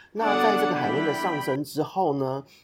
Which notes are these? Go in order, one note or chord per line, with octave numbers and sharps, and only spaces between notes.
D3 F#3 B3 D4 D5 F#5
E3 G3 B3 D4 G5 B5